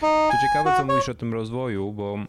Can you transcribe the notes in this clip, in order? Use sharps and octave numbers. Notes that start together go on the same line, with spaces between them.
D#4
G#5
F#4
C#5